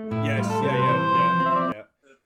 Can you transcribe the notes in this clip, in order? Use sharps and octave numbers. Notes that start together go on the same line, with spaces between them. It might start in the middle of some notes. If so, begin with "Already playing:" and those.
Already playing: A3
A2 E4
G3 F4
A4
C3 C5
B4
C5
E3
F3
C4
E5
D5